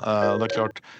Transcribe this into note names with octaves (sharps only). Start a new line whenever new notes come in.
F4 A#4 C#5
D#4 C#5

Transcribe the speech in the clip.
Uh, det er klart